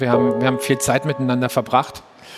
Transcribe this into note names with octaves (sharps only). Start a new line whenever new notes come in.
G#4 C#5 A5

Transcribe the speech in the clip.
Wir, haben, wir haben viel Zeit miteinander verbracht.